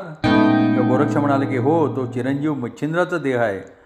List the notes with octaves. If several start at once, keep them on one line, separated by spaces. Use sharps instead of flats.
A#2 G#3 A3 B3 C#4 D#4 G5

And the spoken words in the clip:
तेव्हा गोरक्ष म्हणाले की हो तो चिरंजीव मच्छिंद्राचा देह आहे.